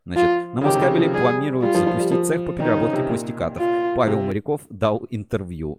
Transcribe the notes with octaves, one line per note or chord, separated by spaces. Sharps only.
F3 F4
C#3
D#3 G4
C3
C#3
F3
G3 G#4
G3 F4
F3
F3
G3
F3
D#3 D#4
C#3
C3
A#2
F4
C3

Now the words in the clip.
Значит, на Москабеле планируют запустить цех по переработке пластикатов. Павел Моряков дал интервью.